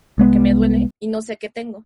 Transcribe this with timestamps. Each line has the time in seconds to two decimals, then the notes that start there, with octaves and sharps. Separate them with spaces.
0.18 C2 G#3 B3